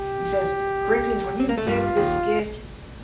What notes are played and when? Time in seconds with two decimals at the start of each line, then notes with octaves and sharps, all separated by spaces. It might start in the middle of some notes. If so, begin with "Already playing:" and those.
Already playing: G4
1.40 C4
1.49 A#3
1.58 A3
1.67 G2 G3 F4
1.97 D#2 D#3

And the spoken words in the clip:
He says, Corinthians, when you give this gift